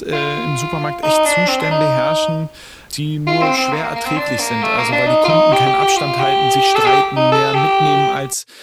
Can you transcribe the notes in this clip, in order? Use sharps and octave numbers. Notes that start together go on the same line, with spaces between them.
F4
D#4
D4
C4
D4
D#4
F4
C4
C4
A#3
A#3
A#3
C4
D4
A#3
A3
A#3
D4
D#4
F4
D#4
G4
G4
G4
F4
G4
A4
G4
D#4
A4
G4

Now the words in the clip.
äh, im Supermarkt echt Zustände herrschen, die nur schwer erträglich sind. Also weil die Kunden keinen Abstand halten, sich streiten, mehr mitnehmen als,